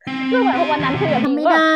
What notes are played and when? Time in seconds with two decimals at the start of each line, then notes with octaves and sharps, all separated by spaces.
0.07 C4
0.53 G4 C6
0.80 E2
0.95 C3
1.08 A3 C5